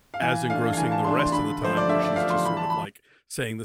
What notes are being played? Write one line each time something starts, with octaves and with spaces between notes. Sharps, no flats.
F5
E3 G#5
A3 D4 F5
F5
E3 G#5
A5
A3 D4 C6
C6
D3 B5
F3 A3 C5
D5
D3 E5
D5
F3 A3 F5
C6
E3 B5
A5
B5